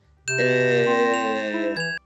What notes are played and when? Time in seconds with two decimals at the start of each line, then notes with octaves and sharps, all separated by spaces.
0.28 C3 G6 E7
0.87 C4
1.14 F7
1.54 E4
1.77 E3 G#6 F7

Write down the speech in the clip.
É,